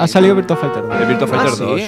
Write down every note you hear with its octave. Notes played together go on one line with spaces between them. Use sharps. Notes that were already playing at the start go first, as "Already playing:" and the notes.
A#2 F#3 B3 A4
F#4 A#4
B1 G3 A3 G#4 B4 F5
A2 G3 G#3 C#4